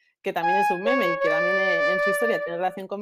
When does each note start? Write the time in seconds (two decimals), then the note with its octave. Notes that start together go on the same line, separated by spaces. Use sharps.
0.42 G#5
0.85 C#5
1.20 C#5
1.27 D5